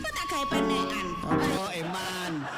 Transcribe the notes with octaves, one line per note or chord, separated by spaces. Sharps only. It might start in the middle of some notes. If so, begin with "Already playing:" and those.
D6
C#6
C#3 F#3 A3 C#4
F#2 D#3 G3 C4